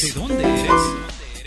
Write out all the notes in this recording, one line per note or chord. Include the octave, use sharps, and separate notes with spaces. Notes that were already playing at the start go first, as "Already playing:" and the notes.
C4
G3 E4
E3 B4 C6 D6